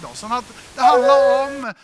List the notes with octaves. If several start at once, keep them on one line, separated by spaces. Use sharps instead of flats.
F#5
B4
C#5